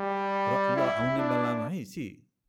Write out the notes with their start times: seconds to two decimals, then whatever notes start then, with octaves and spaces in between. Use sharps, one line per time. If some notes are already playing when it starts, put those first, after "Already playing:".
Already playing: G3
0.76 E4
1.19 D4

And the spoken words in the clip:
र ल आउने बेलामा है see